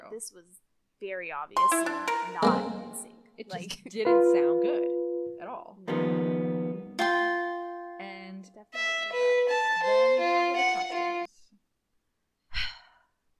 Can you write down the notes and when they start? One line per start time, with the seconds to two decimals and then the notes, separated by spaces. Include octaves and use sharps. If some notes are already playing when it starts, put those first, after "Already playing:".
1.57 C6
1.72 E4
1.86 D4
2.08 A#4
2.43 G#3 A#3 C4
4.05 F4 B4
5.87 D#3 F3 G3 A#3 B3 D#4
6.99 F4 G5 C6
8.74 E5
9.12 B4
9.50 A5
9.83 C5
10.19 F4
10.56 F#5
10.92 F4